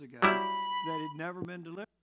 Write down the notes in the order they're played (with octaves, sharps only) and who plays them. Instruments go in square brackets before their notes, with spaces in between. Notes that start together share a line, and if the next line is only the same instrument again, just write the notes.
[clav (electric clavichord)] F#3 G3 E4 [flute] B5